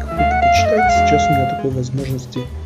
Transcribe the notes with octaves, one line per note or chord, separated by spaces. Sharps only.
F5
F#5
F5
D#5
F#5
F5